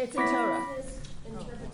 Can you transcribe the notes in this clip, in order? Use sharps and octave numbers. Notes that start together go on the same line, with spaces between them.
B3 E4 C#5 F#5 B5 D6 A#6 B6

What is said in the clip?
It's in Torah. His interpretation.